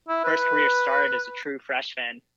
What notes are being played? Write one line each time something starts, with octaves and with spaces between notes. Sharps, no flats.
E4
B4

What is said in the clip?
first career start as a true freshman